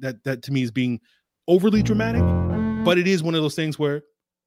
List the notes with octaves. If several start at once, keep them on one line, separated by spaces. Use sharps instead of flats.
A#1
F1 F2
A3